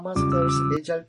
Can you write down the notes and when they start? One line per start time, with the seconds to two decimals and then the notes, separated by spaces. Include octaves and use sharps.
0.15 E2 C#3 G3 C#4 F4 D6
0.32 E6
0.42 E6
0.49 D6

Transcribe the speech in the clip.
Masters, Agile